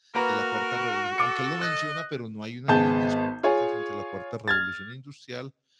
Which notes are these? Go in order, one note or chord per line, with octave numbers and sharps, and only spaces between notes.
A#3 F#4 A#4 B4 A#5
A4 D6 C#7
D#5 F#6
G#1 B3 G#4 A5 G6
F4 G#4 C#5 G#5
F6 G#6 A6